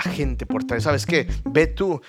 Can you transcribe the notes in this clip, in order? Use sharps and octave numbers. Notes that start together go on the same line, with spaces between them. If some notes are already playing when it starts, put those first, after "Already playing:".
F#3
A#1
C4
A2
G#2
F3
G#1
C#4
A1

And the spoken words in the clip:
gente por traer. ¿Sabes qué? Ve tú